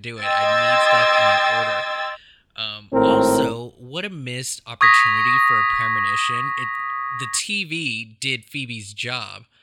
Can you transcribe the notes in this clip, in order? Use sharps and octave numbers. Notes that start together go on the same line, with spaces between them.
D#5 G5 C6 E6 G#6 A6
G#1 A2 C4 A#4
C#6 D#6 G#6 A#6 B6